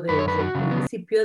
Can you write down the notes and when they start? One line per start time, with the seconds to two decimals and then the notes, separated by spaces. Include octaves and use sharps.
0.09 F#2 B4
0.19 C#5
0.28 B4
0.39 F#4
0.55 C#3 F#3
0.71 B3